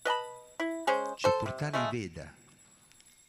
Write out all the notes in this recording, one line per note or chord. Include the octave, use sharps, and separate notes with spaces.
B4 D#5 A5 B5
E4
G#3 C#4 G#4 C5
A4 C5
C3
C#3 G#3 A3